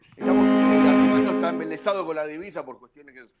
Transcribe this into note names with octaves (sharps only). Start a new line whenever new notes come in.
G#3 C4